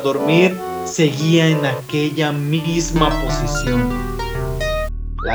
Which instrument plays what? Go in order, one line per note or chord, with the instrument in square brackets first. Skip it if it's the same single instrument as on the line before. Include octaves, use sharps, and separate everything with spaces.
[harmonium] G3 A3 B3 A4 B4 D5
F2 F#4 F#5
G#3
A4 B4 C5 D5 D#5
[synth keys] D#3
E5
D3
F6
B3
G4
A#4
C3
D#5